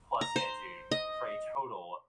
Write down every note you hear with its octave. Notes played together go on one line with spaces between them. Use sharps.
A#5
C5
D#5